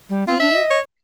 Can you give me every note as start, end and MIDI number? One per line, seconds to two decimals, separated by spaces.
0.10 0.24 55
0.27 0.35 60
0.27 0.38 65
0.40 0.49 62
0.40 0.64 76
0.53 0.78 75
0.70 0.81 73